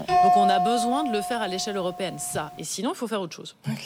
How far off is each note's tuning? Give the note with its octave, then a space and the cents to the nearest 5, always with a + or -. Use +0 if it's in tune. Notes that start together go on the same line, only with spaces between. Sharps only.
F4 +45